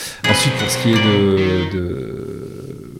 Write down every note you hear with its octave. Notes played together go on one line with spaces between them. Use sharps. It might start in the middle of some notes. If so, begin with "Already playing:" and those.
B1 C4 G#4 B4
F#5
A#3 D5
D#3